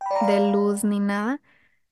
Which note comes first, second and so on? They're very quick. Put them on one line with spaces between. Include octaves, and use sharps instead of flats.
G5 B5 D5 A#5 F5